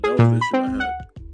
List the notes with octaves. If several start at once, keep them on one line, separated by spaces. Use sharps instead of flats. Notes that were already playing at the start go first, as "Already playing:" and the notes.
G#4
A#2
B5
C4
F#5